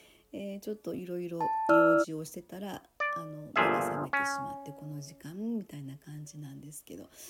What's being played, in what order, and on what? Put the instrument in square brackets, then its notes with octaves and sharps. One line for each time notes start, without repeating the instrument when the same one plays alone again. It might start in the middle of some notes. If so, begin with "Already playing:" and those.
[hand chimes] A5
E4 D5 E6 F6
[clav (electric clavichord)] D5
G1 A#2 F3 G#4 E5
C#4